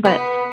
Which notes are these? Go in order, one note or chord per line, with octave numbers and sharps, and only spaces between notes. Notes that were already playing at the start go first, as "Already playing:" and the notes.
B3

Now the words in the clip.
but